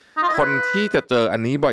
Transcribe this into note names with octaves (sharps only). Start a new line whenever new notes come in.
D#4
F4
D#5
E4
B4